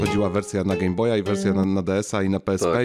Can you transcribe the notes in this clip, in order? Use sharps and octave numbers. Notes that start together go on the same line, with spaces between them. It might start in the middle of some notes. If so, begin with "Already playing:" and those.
G#4
A4
G3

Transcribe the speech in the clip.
dochodziła wersja na Game Boya i wersja na, na DS-a i na PSP Tak.